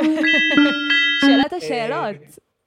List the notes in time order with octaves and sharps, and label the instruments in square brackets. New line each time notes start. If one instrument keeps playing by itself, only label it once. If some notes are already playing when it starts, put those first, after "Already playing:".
Already playing: [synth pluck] D#4
[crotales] G#6 B6 E7 G7
[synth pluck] D4 [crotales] F6
[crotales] G#6 B6 E7 G7
[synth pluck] C#4 [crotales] G#6